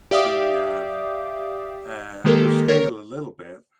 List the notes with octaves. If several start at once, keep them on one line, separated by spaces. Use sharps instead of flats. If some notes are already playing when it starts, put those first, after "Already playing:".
G4 D5 E5 F5 D6 D#6
D#3 G#3 A#3 G4 A4 A#4
A#4 C#5